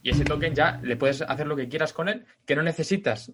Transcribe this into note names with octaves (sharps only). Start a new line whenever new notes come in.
B2 D4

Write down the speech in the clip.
Y ese token ya le puedes hacer lo que quieras con él, que no necesitas